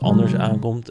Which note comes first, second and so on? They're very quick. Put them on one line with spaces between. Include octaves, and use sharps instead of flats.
C3 F#3 G#3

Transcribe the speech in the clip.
anders aankomt